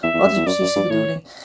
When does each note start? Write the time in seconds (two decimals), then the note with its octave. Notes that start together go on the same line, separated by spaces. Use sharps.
0.03 E2 E5
0.14 E2
0.25 F#2
0.36 E2
0.46 F#2 D5
0.61 F#2
0.76 G2
0.90 A2 C#5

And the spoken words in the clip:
wat is precies de bedoeling?